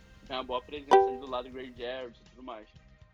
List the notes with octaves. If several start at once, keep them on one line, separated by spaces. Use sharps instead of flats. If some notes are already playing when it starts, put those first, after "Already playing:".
G4 B4